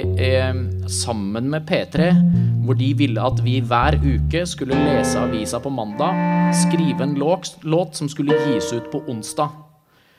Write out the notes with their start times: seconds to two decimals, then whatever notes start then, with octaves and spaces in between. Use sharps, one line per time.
0.03 F#2
1.97 F3
2.33 A#2
3.32 A#2
3.83 D2
4.71 E2 C3 A4
5.95 F3 D4
8.29 D#4 A#4 D5 B5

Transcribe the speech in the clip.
eh, sammen med P3, hvor de ville at vi hver uke skulle lese avisa på mandag, skrive en låt, låt som skulle gis ut på onsdag.